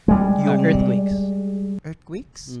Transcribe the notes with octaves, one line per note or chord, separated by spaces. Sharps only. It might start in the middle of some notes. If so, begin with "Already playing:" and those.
G3 G#3